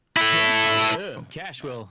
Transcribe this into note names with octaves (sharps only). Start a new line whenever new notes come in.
E4 A4